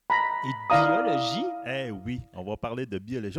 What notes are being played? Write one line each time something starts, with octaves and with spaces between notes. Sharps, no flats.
A#5 B5
E4 D5 F5 A#5 D#6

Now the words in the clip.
et de biologie. Eh oui, on va parler de biologie.